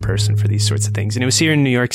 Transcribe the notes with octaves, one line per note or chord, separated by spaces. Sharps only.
G#2 C#3